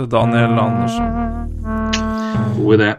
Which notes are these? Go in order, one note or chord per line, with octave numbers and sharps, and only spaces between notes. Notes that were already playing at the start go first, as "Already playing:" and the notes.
B2 A#3
D#1
A3
G#2 B2 G#3